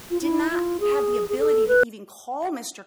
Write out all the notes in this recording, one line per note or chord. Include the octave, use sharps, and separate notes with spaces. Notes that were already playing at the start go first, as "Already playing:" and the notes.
F4
E4
F4
G#4
G#4
A4
B4